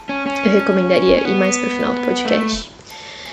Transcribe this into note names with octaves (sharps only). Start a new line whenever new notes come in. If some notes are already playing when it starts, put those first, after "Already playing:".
C#4
C#4
C#4
B3
A3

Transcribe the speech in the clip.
eu recomendaria ir mais pro final do podcast.